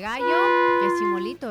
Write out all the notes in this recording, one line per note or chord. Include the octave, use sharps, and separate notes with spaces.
F4 B4